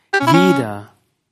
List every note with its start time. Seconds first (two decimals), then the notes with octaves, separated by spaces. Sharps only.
0.13 G4
0.20 C#4
0.27 E4
0.33 C#4